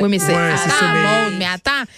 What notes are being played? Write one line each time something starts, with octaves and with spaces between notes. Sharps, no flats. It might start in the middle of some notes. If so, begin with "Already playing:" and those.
G4
G#4